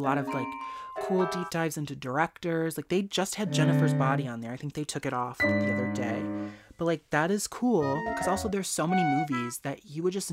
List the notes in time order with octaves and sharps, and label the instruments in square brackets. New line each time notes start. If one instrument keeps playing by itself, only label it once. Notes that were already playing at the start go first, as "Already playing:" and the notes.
[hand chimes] C4 C#4 G#4 D#5
A#5 C6 D7
C6
G4 G#4 D#5 E5 F#5
G#5 B5 D6 E6 G6
[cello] D3 C4
[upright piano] G#2 D4 B6
[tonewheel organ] G#2 [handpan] F4 [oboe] D#5
[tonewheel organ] A3 A4 [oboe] A#5
[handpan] C#4 E5 F5
[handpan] C#5 F#5 [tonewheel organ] D#5 E5 A6
[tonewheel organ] E2
[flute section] F#5
E4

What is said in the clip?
lot of like cool deep dives into directors. Like they just had Jennifer's Body on there. I think they took it off the other day. But like that is cool because also there's so many movies that you would just